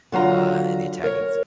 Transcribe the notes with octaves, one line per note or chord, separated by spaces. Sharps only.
D3 F#3 F4 A#5
A#4 C#5